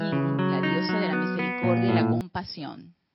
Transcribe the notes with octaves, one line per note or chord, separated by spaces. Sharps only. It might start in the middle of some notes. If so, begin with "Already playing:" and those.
Already playing: E3
C#3
F#3
D#4
F#3
B3
B3
A#2
A2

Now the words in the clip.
Yin, la diosa de la misericordia y la compasión